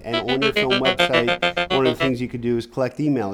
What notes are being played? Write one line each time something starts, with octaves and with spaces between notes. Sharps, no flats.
E4
B3
A3
G#3
G3
F#3
F3
E3
F3
F3
F3
F#3
D#3
E3